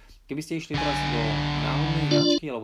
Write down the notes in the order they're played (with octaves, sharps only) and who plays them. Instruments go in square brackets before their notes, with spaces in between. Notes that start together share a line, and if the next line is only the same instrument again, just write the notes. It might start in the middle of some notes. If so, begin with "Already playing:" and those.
[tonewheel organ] B1 [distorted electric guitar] D3 G#5
[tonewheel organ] D4 F4 D5